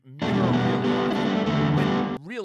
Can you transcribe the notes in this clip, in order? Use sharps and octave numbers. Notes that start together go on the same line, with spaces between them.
E2 B2 A3 D4
G3
A3
G3 B3
G3 B3
E4
A3 D4
G3 B3
A3
E2 D3 A3
G3 B3